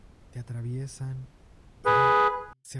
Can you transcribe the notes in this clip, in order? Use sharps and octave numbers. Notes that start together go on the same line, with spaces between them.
G#4 B4